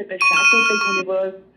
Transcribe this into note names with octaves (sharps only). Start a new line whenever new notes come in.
C#6 D#7
F6 E7
D#7
C#6
F6
C#6